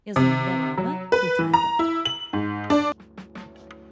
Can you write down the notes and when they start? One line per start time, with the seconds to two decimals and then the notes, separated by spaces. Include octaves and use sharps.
0.16 C3
0.77 F#3
1.12 B4
1.39 E3
1.54 A#5
1.79 E4
2.05 F#7
2.33 G#2
2.70 D4